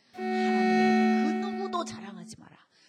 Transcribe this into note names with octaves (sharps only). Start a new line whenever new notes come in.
A3 F#4